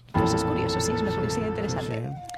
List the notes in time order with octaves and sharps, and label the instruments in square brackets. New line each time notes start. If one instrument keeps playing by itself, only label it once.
[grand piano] A1 F2 A#2 [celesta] E4 G5 B5 [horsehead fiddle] A4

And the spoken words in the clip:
Pues es curioso, sí, es una Sí, curiosidad sí, interesante.